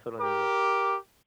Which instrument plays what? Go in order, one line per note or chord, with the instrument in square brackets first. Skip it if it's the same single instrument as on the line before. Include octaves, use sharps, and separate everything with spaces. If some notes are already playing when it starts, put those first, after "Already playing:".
[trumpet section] G4 A#4 D6